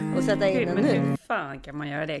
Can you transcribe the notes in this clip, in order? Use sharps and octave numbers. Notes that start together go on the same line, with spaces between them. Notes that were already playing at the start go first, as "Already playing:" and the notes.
Already playing: D#3 G#3
C4
C#3 F3 A#3